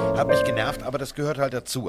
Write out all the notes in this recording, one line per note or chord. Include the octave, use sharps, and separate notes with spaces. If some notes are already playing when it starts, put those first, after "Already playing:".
Already playing: A2 F3 A#3 C#4
C5 D5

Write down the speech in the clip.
Hat mich genervt, aber das gehört halt dazu.